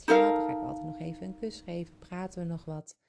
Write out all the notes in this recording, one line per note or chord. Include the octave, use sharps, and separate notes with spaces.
D#4 A4 A#4 F5